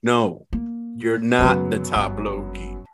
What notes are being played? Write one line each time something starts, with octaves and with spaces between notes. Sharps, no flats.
A#3
F#2 C#3 F#3 G#3 B3
G1